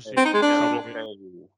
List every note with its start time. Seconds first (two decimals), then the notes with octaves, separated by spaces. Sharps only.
0.17 C4
0.25 D#4
0.34 G#3
0.42 D4